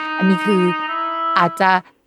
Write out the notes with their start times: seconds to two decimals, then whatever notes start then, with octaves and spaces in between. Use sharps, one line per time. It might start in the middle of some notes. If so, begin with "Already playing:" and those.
Already playing: D#4
0.88 E4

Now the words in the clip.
อันนี้คืออาจจะ